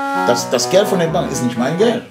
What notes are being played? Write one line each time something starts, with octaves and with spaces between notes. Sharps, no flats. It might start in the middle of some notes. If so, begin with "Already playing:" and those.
Already playing: C#4
F#3
B2
B3
C3
D2
E3
E3
C3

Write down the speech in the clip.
Das, das Geld von der Bank ist nicht mein Geld.